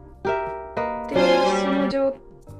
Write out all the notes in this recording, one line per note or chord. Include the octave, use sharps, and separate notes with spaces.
G4 A#4 E5
A#3 B4 D#5
F#3 D4 F4 C5 G#5
G3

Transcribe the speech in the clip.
ん。でその状